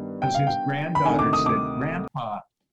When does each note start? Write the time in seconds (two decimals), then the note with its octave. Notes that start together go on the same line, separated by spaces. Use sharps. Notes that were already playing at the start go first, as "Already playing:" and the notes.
Already playing: G2 D#3 G3 B3
0.22 G5
0.34 F5
0.47 G5
0.95 B5
1.04 D2 C3 D#3 G#5
1.19 D6
1.33 D#6
1.46 D6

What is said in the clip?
Because his granddaughter said, Grandpa,